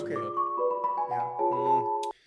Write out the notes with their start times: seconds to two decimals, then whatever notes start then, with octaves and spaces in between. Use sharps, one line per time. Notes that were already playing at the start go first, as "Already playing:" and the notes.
Already playing: F4 G#4 D5
0.16 D6
0.37 C#6
0.57 F#4 B4 D5 B5
0.71 B5
0.84 B5
0.98 G#5
1.11 F#5
1.19 G#5
1.39 F4 G#4 C#5 A5
1.53 B5
1.66 A5
1.80 B5